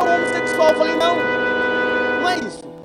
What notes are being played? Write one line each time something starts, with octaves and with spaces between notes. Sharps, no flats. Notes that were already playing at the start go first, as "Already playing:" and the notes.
C2 G#2 B3 B4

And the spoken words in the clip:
é um homossexual. Eu falei, não. Não é isso.